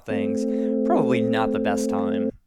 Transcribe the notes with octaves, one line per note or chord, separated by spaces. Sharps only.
A3 C4